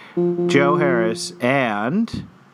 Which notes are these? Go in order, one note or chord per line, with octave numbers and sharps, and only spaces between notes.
F3
F3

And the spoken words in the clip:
Joe Harris, and